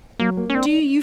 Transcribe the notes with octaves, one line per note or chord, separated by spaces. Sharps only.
F#3 A#3
A#3
C#4
C4 D4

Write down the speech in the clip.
Do you